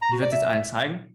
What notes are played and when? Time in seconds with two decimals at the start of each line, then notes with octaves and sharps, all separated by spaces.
0.02 A#5
0.12 F#4
0.22 D5
0.32 E5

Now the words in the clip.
Ich werde es jetzt allen zeigen.